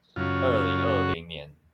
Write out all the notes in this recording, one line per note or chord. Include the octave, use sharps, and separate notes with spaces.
F#2 C#3 F#3 C#4 F4
F4
F#4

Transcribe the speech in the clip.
二零二零年